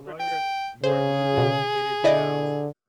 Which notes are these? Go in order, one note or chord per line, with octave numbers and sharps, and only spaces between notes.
G5
C#3 G#4 C5
B2 D3
D3 E4 D5 D#5